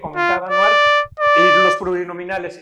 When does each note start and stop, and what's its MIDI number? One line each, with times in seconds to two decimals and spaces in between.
0.16 0.36 65
0.49 1.02 74
1.20 1.76 74